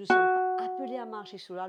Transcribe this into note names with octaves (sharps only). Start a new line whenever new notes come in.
F#4